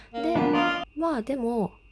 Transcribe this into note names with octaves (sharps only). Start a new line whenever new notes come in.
A#3
F3 A#3 B3 D4
F4 D5 D#5 F5